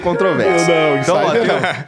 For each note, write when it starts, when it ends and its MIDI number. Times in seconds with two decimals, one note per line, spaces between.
0.12 0.38 70
0.12 0.38 73
0.43 1.06 65
0.43 1.06 68
0.43 1.06 75
0.43 1.06 78